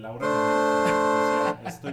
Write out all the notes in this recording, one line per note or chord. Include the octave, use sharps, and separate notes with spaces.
A3 D4 C5 C6